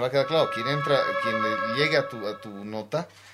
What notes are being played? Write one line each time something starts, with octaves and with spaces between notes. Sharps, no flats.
C#5 E6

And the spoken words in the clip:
va a quedar claro. Quien entra, quien le llegue a tu, a tu nota,